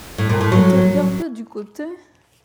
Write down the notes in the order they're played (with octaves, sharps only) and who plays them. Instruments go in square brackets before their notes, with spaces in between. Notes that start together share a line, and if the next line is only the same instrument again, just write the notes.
[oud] A2
A#2
A2
F#3